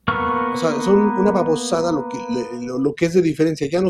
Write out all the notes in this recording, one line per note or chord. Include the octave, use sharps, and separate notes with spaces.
A#3 B3 C#6 F6